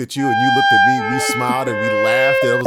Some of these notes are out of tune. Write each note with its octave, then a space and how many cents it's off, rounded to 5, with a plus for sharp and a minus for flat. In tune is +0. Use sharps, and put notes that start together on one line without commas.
G5 +25
A4 -30
C5 +25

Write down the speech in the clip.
at you and you looked at me. We smiled and we laughed and I was